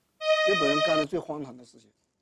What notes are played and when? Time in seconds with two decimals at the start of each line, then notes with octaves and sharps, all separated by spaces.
0.19 D#5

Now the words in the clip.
日本人干的最荒唐的事情，